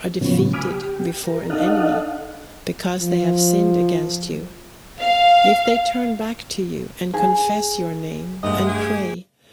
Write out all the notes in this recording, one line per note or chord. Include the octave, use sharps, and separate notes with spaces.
A2 C#3 F3 F#3 B3 C#4
G#5 B5 D6 D#6 F6
G4
A#4
D4 D#4 A4 D#5 F5 F#5
F3
F5
G#4
G2 G#3 A3 B3 D#5
G4 G#4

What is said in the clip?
are defeated before an enemy, because they have sinned against you, if they turn back to you and confess your name and pray